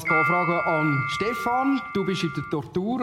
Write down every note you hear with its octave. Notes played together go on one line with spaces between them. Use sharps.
D6 F6 C7 C#7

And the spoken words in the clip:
ein paar Fragen an Stefan. Du bist in der Tortur,